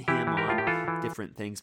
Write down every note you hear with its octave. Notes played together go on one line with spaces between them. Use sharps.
E3 E4 G4
E3
G4 A#4
A2 F4
G4
E3 F4 A4
E3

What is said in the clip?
him on different things.